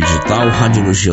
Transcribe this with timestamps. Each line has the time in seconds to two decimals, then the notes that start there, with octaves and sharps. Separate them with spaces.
0.02 D#4 B4 C#5 D5
0.25 B3 C4 F4
0.40 F#3 G#4
0.53 F#1
0.69 F#2